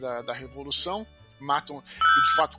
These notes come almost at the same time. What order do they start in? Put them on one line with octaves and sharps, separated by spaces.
E6 F#6 G6